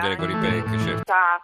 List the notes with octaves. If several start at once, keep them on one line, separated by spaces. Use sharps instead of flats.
E3
A3
A2
A2
E3